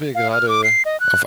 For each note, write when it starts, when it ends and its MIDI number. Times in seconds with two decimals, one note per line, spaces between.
0.15 0.28 77
0.33 0.46 89
0.49 0.61 86
0.64 0.83 96
0.85 0.99 75
1.00 1.21 90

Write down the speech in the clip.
wir gerade auf